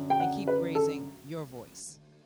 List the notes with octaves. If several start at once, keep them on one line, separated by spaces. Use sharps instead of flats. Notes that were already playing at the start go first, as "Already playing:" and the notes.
Already playing: F#2 D3
G5
F#5
B4
A4